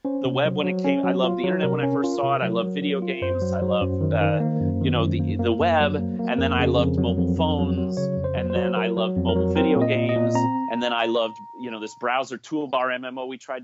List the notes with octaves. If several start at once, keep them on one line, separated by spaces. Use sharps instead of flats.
C#4 C5
C3
F#3
F#3
C#4
F#3
F4
F#3
C3 A#4
C#4
F4
C3
F#3
F#3
F#3
F4
F#2 C5
F#3
F#3
F#2
D#3
D#3
A#3
F#2
D#3
F#2
A#3
A#3
F#2
F#3
A#3
A#3
F2 A#4
C#3
F2
F#3
F2
F2
F#3
F#3
C#3 C#5
F2
C5
F#3
C5
F#3
F#3 A#4
F#3
F2
A#4
F#3
C4 A#4
A#2
D#5
A#2
D#5
A#2
C4 A#5